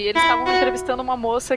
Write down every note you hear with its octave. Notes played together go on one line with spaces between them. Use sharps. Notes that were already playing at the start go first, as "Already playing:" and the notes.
E4
F#4